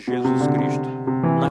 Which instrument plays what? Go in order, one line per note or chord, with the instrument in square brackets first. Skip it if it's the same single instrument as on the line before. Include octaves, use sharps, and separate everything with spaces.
[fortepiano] B2
C3
D3
C3
C3
E3